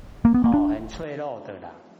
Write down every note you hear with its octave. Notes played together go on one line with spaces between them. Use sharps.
A#3
B3
A#3
D4